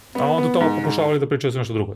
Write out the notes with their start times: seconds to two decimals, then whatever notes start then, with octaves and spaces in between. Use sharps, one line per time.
0.15 B3
0.38 B3
0.60 G#2
0.83 G#2